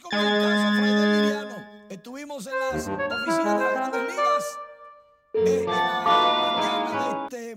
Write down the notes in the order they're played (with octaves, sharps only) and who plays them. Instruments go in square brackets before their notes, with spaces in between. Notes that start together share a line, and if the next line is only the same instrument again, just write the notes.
[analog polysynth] G#3 G#6 A6
[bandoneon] C5
D#2
G2
C#5
F6
E4
G#3
C5
C4
A#4
D5
[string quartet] F#2 A#3 [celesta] A4
[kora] F3 A3 [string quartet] F#5 A6 [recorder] D6
[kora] A3 F4 F#4 [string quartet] D#4 B4 [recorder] F5 [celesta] D6
[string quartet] G#3 [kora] A#3 D#4 E4
[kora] C#4 B4